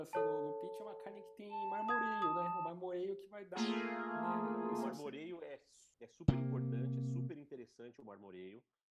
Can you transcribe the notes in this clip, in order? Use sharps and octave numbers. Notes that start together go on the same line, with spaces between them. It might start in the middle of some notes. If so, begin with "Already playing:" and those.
A4 C#5 A5
A5
D#6 G#6
D#6
A3 A#3 F4 G#4
C3 A#3